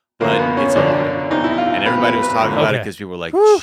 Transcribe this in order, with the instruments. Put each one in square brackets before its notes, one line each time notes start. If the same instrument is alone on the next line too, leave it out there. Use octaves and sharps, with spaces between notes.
[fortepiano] F#2 D3 F3 A#3
B3
C#4
F#2 D3 F3 D4
E2 C3 F3 D#4
E4
F4
E2 C3 F3 B4
B4
B4
F#2 D3 F3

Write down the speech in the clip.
but it's a lie. And everybody was talking about it because people were like Whew.